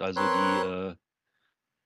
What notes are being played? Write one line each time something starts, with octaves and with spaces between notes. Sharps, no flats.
C4 A#4 B4 C#5 C6 F#6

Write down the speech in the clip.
Also die äh,